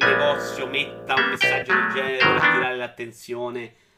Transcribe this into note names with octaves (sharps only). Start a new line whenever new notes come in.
A#1 G3 G#3 B3 G#5
G3 A#3 B3 E5
B1 G4 G5
F#3 G#3 A3
G1 B2 D#3 F#3 A#4 C5
D#3 E3 B3 D4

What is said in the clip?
negozio metta un messaggio del genere per attirare l'attenzione